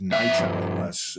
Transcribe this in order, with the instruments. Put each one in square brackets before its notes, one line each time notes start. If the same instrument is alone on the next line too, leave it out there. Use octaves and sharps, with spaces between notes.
[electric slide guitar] G2 F3 E5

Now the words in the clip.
NATO, as